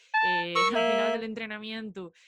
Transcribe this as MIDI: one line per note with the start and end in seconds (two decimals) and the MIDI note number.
0.14 0.41 81
0.56 0.72 70
0.56 0.68 85
0.56 0.68 88
0.75 1.18 58
0.75 1.14 76